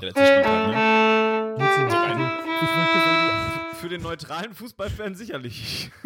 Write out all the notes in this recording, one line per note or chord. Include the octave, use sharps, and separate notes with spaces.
C#4
A3
A3
G4
F4
E4
E4